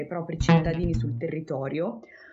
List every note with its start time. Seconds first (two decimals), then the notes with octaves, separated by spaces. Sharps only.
0.40 C3
0.48 E3
0.57 D#3
0.65 D3
0.73 C#3
0.83 B2
0.94 A#2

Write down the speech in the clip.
ai propri cittadini sul territorio,